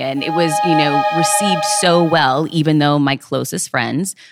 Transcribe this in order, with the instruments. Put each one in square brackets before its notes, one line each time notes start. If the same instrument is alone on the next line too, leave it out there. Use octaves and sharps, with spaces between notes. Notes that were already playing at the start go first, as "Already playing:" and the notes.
[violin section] D#5 G#5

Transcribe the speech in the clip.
And it was, you know, received so well, even though my closest friends